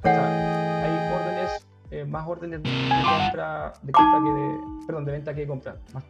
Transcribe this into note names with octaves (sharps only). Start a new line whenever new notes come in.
E3 A3 G#4 A4 C#5 D#5 F#5 G5
C3 A#3
G#5
G2 F4 G5 C6 D6
F#5
D#4 A5 D6